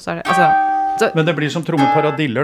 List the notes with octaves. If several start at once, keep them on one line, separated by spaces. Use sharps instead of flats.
D#4 G4 C#5 G5
D4 D#4 A4 G#5